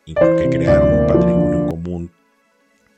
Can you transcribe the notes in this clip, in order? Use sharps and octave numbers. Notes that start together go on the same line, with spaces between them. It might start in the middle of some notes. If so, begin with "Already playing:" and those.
D5
E3 C5
C3
D2 D5
A#3
F3
D3